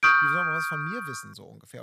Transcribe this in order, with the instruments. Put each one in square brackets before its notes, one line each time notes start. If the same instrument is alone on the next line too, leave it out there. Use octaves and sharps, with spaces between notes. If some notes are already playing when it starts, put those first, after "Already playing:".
[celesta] C#6 D#6 F6 G6 D7